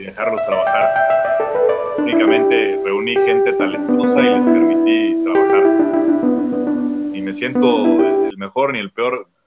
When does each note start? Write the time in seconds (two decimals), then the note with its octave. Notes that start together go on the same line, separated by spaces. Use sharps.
0.22 E5
0.37 E5
0.52 D5
0.67 G5
0.81 E5
0.96 G5
1.10 E5
1.25 D5
1.40 A4
1.55 B4
1.69 D5
1.98 D4
2.13 E4
2.28 G4
3.16 G4
3.60 D4
3.74 D4
3.89 B3
4.04 B3
4.18 B3
4.33 D4
4.47 E4
5.35 G4
5.50 G4
5.65 E4
5.79 D4
5.94 E4
6.08 D4
6.23 B3
6.38 D4
6.53 B3
6.67 D4
7.55 B3
7.70 D4
7.84 E4
7.99 G4